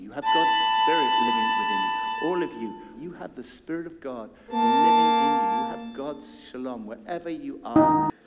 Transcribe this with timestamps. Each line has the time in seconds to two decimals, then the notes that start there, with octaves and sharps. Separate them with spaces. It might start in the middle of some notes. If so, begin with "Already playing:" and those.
0.24 A5 B5
4.50 A#3 A5
7.76 D#4